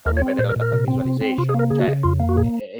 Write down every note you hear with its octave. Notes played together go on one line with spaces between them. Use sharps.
D#2 A#4
C#5
C4
C#5
A#2 C5
A#4
A#2
A#4
C3
C4
C3
C4
C3 F4
G#4
A#3 A#4
C#3 G#4
F#4
C#3 G#4
F2 F4
A#3
F#4
A#2 G#4